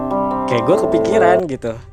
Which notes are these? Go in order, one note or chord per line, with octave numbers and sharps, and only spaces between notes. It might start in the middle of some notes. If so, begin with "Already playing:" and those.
Already playing: C3 C4 D4
G3
C4
C4
A2
A2
A2